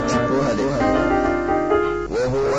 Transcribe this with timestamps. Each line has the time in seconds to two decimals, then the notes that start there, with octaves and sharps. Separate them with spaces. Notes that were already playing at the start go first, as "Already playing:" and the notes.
Already playing: A#3 D4
0.12 A#3 D4
0.80 C4 D#4
0.95 D4 F4
1.10 D#4 G4
1.24 D4 F4
1.48 D#4 G4
1.70 F4 G#4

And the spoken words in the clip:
چپوه ده وهو